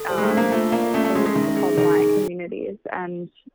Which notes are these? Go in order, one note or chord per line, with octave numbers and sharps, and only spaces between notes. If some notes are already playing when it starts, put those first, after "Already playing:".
Already playing: A4
G3 C5
G#3
A3
D4
A#3
A3 F4
A#3 D5
A3 C#4
A3
G#3 C#4
G#3
D#3 E5
G#4
D#3 G#4
G#5